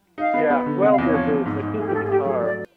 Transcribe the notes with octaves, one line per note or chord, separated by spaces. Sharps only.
D#4 F5
B3
B3
D3
C3 F#5
F5
E2 D#5
C#5
F3
E2
G#2
G#2
A3 G#4
G4
G#2 A4
G#4
A3 G4
F#3 G#4
F#3 D5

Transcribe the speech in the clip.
Yeah. Well, the the acoustic guitar,